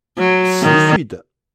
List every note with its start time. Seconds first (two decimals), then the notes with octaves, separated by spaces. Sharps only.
0.18 F#3
0.62 D#3